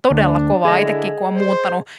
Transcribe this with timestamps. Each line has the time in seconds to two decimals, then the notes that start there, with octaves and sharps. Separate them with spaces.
0.10 D2 D4
0.65 D3 E4 G#4 D#5
1.36 C5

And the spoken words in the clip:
todella kovaa. Itsekin kun on muuttanut